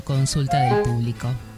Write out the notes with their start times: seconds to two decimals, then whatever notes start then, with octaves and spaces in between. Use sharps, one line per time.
0.49 F5
0.57 F#5
0.65 G5
0.70 G#3 G#5